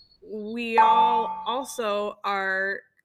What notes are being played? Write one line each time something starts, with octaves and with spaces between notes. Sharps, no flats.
A5 D6